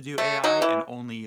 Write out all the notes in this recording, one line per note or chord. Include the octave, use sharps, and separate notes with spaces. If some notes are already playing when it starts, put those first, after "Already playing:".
A3
F#3 D#4
E3